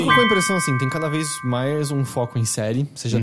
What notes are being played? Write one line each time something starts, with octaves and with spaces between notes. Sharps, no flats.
C6 D6 G6 B6 C#7